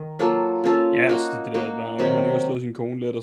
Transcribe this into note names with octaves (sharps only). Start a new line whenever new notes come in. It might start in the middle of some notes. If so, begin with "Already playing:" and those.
Already playing: D#3
F#3 A#3 F4 A4
A#3 C#4 F4 A4
A#3 D#4 F#4
A#3 D#4 F#4
C3 D#3 F#3 C4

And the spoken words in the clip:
Ja, altså det, det der, han, han har ikke også slået sin kone lidt og